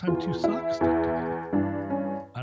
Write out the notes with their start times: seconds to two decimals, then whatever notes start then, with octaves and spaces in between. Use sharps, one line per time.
0.07 E2 E3 F4
0.44 E4
0.81 E2 E3
1.53 G2 E3 D4
1.90 C#4